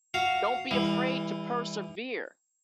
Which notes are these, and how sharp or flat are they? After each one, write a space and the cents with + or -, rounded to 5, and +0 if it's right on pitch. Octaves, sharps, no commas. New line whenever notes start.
F#4 +0 F5 +0
E3 +0 G3 +40